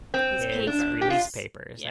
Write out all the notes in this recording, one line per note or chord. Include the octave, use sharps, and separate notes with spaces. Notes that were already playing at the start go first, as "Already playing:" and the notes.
C4
D4
G4
F4